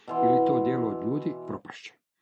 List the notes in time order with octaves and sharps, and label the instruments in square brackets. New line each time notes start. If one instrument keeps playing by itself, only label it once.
[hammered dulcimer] B2 E3 C6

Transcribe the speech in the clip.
ili to djelo od ljudi, propašće.